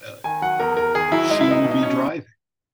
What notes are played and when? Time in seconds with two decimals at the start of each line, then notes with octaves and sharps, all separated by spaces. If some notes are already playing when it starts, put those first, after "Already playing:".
0.24 D#3 G#5
0.42 F#3 F#5
0.59 E2 A#4
0.77 E2 A#4
0.95 D#3 G#4
1.12 F#3 E4
1.30 G#3 D#4
1.41 E4
1.48 B3 D#4
1.65 B2
1.71 D#4
1.83 B2 C#4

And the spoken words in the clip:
uh, she will be driving